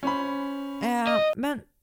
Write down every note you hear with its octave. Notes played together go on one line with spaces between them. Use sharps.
C#4 C5 B5
D#5